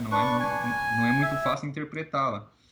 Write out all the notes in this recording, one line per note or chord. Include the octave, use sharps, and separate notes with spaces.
D4 B4 C#6
G#5
G#5
E5